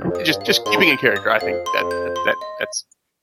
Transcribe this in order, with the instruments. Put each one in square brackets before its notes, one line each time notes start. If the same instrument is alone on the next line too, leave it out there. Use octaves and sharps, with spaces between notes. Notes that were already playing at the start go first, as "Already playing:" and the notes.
Already playing: [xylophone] G6
[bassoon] F2
[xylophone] D#6
[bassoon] G2
[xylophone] F5
[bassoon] A#2
[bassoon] G#2 [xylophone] C6
[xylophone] G6
[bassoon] G2
[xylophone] D#6
[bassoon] F2 [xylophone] F5
[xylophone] C6
[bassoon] F2
[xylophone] G6
C6
D#5